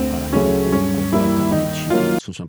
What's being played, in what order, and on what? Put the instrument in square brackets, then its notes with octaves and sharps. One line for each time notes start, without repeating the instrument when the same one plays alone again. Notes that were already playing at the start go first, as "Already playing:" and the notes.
Already playing: [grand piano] D2 [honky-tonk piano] C4
[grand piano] C#3 F#3 A3 [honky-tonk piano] C#4
[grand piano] G2 [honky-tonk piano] C#4
[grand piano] E3 G3 A#3 [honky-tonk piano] E4
[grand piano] D#3 [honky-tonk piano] D#4
[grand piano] F#3 A#3 C#4 [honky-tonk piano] F4